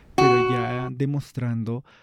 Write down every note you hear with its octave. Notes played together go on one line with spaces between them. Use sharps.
F#4